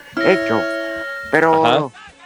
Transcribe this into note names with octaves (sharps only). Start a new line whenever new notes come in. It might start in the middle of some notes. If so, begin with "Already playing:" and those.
E4 C#5 F6 A#6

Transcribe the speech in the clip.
hecho, pero Ajá.